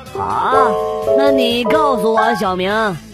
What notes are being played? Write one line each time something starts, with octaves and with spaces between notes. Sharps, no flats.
G4
A4 C5 D#5 F#5 C6 C#6
G#4 C#5 E5
A4 D#5 B5
F#5 G#5 C#6 G6 G#6